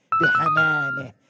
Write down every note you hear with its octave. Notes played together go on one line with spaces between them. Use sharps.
E6
F#6
E6
D#6
F6